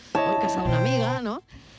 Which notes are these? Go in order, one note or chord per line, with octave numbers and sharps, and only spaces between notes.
E4 C#5 D#5 A5
B2 D3 C5 G5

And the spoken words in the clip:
o en casa de una amiga, ¿no?